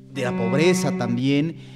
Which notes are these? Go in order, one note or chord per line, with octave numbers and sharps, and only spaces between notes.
F#3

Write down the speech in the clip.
de la pobreza también,